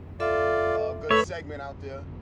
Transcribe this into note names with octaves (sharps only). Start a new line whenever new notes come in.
F4 A4 D5 E5
A3 B4 C#5 E5 B5 E6